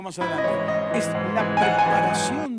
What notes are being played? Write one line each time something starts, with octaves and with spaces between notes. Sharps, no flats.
G#2 E4
D#5
E3 G#3 C#5
G#2 D#5
E3 G#3
G#2
E3 G#3
G#5
G#2 F#5
G#5
E3 G#3
F#2